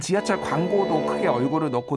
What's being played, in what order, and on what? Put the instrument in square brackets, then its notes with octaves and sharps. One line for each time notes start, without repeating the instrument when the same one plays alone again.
[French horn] D2 [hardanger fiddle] B4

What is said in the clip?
지하철 광고도 크게 얼굴을 넣고